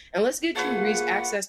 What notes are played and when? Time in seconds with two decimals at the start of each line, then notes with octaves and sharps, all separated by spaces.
0.56 D2 A#3 F4 G#4 B4 C#5 F#5 A5